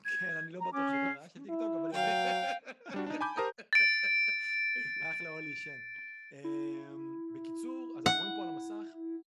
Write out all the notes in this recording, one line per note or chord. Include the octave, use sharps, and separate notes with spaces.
G#6
A#5
C#4 D6
C7
E4
F#3 F5 G5
G3 D4 F#4
D4 D#4
G#5 A5 B5 D6 G6
G4 A#4 C5 A5 A#5 D#6
A6 D7
E4
F#5